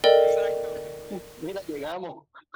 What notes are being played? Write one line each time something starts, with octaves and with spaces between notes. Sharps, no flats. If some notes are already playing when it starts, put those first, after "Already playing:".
A4 A#4 D5 D#5 G5